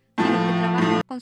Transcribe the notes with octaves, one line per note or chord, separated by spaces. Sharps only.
A2 F3 A5
A2 F3